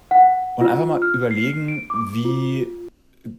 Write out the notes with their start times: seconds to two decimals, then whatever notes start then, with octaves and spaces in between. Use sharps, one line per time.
0.11 F#5
0.61 F4
1.02 F6
1.31 C7
1.68 D7
1.90 D6
2.25 F4